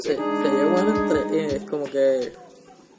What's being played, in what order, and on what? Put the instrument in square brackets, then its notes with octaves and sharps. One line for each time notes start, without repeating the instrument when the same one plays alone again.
[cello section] G#3 [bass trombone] D4 [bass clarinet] D#4 [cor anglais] G#4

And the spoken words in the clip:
se, sería bueno entre, eh, es como que